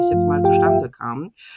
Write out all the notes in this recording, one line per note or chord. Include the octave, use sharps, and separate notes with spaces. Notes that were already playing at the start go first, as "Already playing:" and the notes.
Already playing: F4 F5
G2 F3 A3
G4 G5
E5